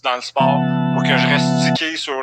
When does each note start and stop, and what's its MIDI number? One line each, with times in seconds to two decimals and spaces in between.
0.40 1.76 49
0.40 1.76 53
0.40 1.76 59
0.40 1.76 76
0.40 1.76 78
0.40 1.76 81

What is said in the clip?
dans le sport pour que je reste stické sur